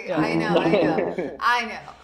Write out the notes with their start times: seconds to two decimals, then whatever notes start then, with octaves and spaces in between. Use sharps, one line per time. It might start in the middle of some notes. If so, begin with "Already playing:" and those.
0.16 E2 D#3
0.33 E3
0.49 F2 F3
0.65 E3
0.81 F2 D#3